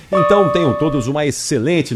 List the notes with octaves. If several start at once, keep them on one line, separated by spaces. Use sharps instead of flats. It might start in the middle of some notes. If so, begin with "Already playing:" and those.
D5 C#6 D#6